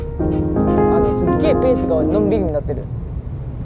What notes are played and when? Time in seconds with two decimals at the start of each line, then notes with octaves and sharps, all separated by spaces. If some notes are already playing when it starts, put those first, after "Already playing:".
Already playing: A#4
0.19 F2 D#3 G#3
0.56 G#2 D#3 G#3 C4 G#4
0.67 F4
0.78 G#4
0.92 A#2 G#3 C4
1.27 F2 D#3 C4 F4
1.36 A#4
1.45 G#4
1.55 F4
1.63 F2 D#3 G#3 C4
1.99 F2 D#3 A#3 D#4